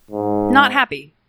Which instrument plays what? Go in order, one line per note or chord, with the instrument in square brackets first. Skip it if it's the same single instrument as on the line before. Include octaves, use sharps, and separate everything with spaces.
[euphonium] G#2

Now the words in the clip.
not happy